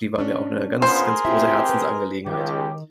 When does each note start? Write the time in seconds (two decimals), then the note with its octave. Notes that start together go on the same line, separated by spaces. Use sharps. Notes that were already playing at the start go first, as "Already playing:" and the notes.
0.18 C#4 D4
0.82 G#1 B3 F4 G#4 A#4 C5 C6
1.25 C4 E4 F4 G4 E5
1.69 B4
2.26 C#2 D#3 G4